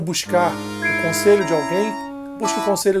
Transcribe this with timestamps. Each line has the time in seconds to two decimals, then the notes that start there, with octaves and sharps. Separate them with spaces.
0.27 G#2 D4 F4 A#4
0.82 E4 G#6 C7 D7
1.40 C#4 A#5
2.43 E4 F#4 B4 A5 D6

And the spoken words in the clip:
buscar o conselho de alguém, busque o conselho